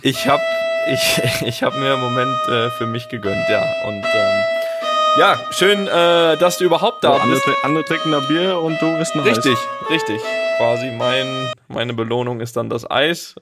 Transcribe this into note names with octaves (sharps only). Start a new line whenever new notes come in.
E5
D#5
E5
E5
D#5
D#5
C#5
D#5
E5
D#5
C#5
A4
E5
D#5